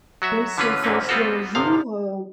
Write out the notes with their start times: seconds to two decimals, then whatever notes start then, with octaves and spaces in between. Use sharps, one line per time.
0.22 F#3 F#4 E5
0.58 D3 E3 C#4 F4 B4
0.84 D2 G#2 D3 A#3 C4 C#4
1.09 G3 B3 C4 F4 F#4 A4
1.55 G1 C3 F3 F5